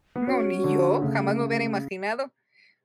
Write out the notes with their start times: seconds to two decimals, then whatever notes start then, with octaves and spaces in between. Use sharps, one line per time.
0.16 B3
0.27 C#4 F#4
0.64 D3
1.02 C#3 A3